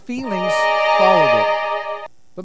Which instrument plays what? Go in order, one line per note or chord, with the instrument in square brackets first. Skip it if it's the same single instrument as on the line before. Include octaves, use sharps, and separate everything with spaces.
[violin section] G#4 D5 D#5 A#5